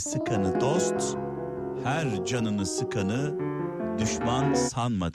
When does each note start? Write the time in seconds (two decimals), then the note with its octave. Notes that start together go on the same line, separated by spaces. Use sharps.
0.06 D4
0.13 D#4
0.21 E4
0.27 F4
0.35 E3 F#4
0.46 F#4
0.55 G#3 F4
0.68 F4
0.75 E3 F#4
0.95 C#2 F#4
1.16 C#2
1.36 E3
1.57 C#2
1.77 C3
1.97 F#3 F#4
2.05 G4
2.13 A#3 F#4
2.38 D#4
2.58 D#4
2.78 F#3 G4
2.99 A#3
3.19 F#3
3.39 D3
3.59 F3
3.80 A3
4.01 D#2
4.21 D#2
4.41 C#3 F#4
4.54 B3